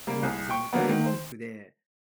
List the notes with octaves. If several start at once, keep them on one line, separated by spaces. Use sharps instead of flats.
G3 A#3
C2 G#4
G5 C#6
D3 F#3 A#3 B3
D#3
C5